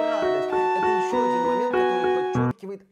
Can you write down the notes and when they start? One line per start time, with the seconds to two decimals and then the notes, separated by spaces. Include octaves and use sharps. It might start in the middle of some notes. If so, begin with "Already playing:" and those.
Already playing: D#4 E5
0.22 F#4
0.52 F#4 A5
0.83 F#4
1.13 B3 A#5
1.44 B3
1.73 F#4 G#5
2.04 F#4
2.35 B2